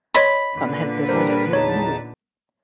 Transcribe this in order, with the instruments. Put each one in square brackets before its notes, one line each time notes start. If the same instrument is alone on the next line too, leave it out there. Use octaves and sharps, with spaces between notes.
[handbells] C#5 D#5 C6 [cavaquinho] B5
[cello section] A#2 D3 B4
[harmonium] G3 D4 A#4 [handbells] C5
[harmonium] E2 D#4 A5 [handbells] C#5